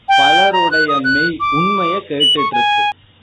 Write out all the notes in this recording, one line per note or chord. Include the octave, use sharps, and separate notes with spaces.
G5
A#5
F#6
D#6
F#6
D6
F#7
C#6
G#5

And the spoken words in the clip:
பலருடைய மெய் உண்மைய கேட்டுட்டு இருக்கு.